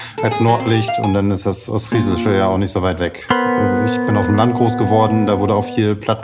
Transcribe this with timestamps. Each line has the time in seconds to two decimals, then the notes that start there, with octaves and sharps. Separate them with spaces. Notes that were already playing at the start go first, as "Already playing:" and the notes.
0.18 A4
0.31 G#4
0.47 F#3
0.60 C4
0.72 G4
0.88 F5
1.03 G#5
1.92 A#2 F4
3.30 B3 A#4 C5 B5 C6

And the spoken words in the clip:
als Nordlicht. Und dann ist das Ostfriesische ja auch nicht so weit weg. Ich bin auf dem Land groß geworden, da wurde auch viel platt